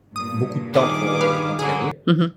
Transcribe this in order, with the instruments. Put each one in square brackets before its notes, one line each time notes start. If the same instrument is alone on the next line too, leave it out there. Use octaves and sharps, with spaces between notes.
[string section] G2 A#2 [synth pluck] D#6
[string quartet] D#3 G#4 D6
[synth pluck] B4 F5
[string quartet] D3 F#3 A#3 [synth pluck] G#4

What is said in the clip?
beaucoup de temps pour euh, m'entraîner Mhm.